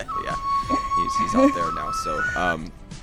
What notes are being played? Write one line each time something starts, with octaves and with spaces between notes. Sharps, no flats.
E6
C#6
E6
C#6
E6
F#6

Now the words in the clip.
yeah he's he's out there now so um,